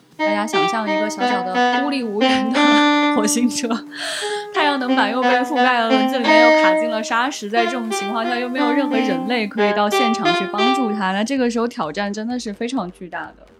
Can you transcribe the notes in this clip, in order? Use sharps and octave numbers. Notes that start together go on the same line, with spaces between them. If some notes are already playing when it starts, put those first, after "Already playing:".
D#4
G4
D#4
B3
B3
C4
D4
G#4
G4
C4
B3
B3
C4
D#4
F4
G4
F4
D4
C4
G#3
G4
F4
G4